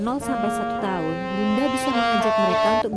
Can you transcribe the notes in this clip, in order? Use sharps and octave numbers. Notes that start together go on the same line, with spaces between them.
A#3
C4
A#3
A3
A3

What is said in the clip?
0 sampai 1 tahun, Bunda bisa mengajak mereka untuk